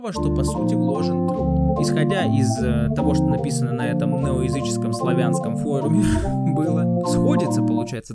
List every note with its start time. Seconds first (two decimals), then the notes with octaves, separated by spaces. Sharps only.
0.15 D2 D3 G3 D4 F4
0.55 A#2 F3 A#3 D#4
0.95 G2 F3 C4 F4
1.36 D2 D3 F3 C4
1.77 D3 G3 A#3 F4
2.18 A2 A3 C4
2.58 D#2 D3 A3
2.99 D#2 D3 F3 C4 D#4
3.39 C3 D#3 A#3
3.80 D3 F3 A#3 D4
4.20 D#2 D3 G3 A#3 F4
4.61 A#2 G3 A#3 F4
5.01 D3 F3 C4 F4
5.41 D3 G3 A#3
5.82 A#2 A3 D#4
6.23 C3 G3 C4
6.64 A#2 F3 A#3
7.04 A#2 F3 A#3 D4 F4
7.45 A#2 G3 A#3 D#4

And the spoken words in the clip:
во что по сути вложен труд. Исходя из э, того, что написано на этом неоязыческом славянском форуме было, сходится, получается,